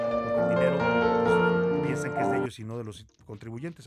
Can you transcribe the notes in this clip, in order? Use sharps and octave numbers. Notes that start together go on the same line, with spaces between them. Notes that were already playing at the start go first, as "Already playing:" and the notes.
Already playing: A#2 D5
D5
F3 A3
C5
A#2 A#4
A4
F3 A3 A#4
D3
G3 D4 F4